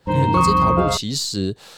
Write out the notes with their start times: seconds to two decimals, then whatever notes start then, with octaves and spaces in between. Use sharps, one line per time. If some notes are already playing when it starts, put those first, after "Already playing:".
0.07 G2 D#3 C5 A#5
0.34 C2 F2 C#6 D#6
0.76 G#2 F5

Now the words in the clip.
嗯、那这条路其实